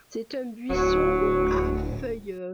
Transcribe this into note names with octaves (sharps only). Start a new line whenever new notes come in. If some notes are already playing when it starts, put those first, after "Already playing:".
D1 F#3